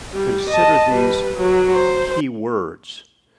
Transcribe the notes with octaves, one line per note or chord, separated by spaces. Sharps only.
G3
D#5 A5
G3 B4
F#3
C5